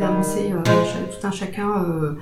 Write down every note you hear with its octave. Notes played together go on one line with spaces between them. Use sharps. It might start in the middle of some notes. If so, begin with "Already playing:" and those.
Already playing: D#3 G3
F3 G#3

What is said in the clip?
d'avancer tout un chacun